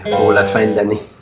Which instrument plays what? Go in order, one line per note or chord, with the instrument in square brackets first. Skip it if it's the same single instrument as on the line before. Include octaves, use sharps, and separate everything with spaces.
[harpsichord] G#3
[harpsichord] G2 G3 [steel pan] C5 F5 B5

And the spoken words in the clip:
pour la fin de l'année.